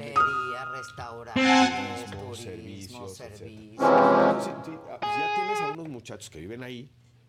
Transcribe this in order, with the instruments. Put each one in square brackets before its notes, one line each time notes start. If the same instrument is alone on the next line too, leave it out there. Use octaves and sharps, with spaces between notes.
[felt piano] D#6 F6
[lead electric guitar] C4 [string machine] F#5 G#5 A5
[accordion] C3 E3 F3 G#3 C4 C#4
[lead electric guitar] G#4